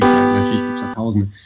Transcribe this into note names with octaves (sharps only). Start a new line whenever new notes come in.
B3 G4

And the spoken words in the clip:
Ich meine, natürlich gibt's da Tausende.